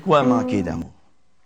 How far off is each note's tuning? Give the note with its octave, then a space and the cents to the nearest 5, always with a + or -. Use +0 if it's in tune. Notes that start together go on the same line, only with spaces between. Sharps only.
B3 +35